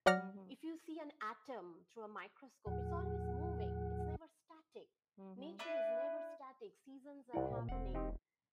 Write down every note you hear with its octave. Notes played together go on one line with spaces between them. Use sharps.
F#3 D5 F#5 F6 A#6
D#2 A2 F3 G#4 F#5
D4 E4 B4
C2 E4 D5 F#5
A#2
E1 C4 F#5
C4 D#4 G4